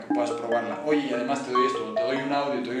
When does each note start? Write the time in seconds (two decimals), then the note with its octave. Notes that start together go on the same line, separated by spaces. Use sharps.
0.10 D4
0.30 A#4
0.52 D5
0.72 A#5
0.92 D4
1.13 A#4
1.34 A#5
1.55 C#6
1.75 A#4
1.96 E5
2.16 A#5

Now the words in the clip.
que puedas probarla, oye, y además te doy esto, te doy un audio, te doy